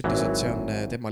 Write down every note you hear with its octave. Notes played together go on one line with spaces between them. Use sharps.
G#1 E3 F#3